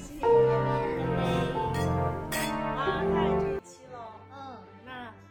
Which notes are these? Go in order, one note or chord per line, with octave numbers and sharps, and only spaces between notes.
C3 G3 D4 A#4
D2 C3 F3 C4 D#4
F2 C3 D#3 A#3 A4
D3 A3 D#4
D2 D3 F3 A3 G4